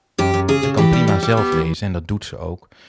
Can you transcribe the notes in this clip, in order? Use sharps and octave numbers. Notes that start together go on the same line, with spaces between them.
F#2 G4
F#2
C#3 G#4
C#3
E3 G4
G3
G3
G3
B3
E3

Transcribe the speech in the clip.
Ze kan prima zelf lezen en dat doet ze ook,